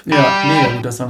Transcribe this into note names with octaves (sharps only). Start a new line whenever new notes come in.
G3